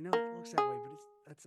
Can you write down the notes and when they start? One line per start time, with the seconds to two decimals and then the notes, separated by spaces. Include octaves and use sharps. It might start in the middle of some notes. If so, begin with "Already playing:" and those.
0.13 A#3
0.58 G#4